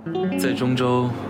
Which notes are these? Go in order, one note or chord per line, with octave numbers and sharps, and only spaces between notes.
E3
F#4
F#3
C#4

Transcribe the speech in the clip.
在中州